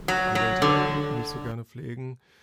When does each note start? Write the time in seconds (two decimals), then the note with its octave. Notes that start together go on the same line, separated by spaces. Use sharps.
0.08 F#3
0.35 F#3
0.62 D3